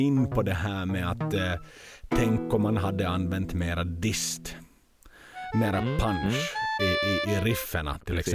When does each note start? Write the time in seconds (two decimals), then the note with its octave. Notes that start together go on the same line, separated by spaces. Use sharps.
0.17 C#3
0.32 B2
0.89 A#2
1.21 D#3
1.36 E6
2.12 B2 E3 B3 E4 A4
5.34 F#5
5.52 A4
5.72 F#4
5.85 C5
6.07 G#5
6.33 D5
6.55 A5
6.80 D5
7.26 E4
7.49 C5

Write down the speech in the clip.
in på det här med att eh, tänk om man hade använt mera dist mera mm, punch mm. I, i, i rifferna till Precis.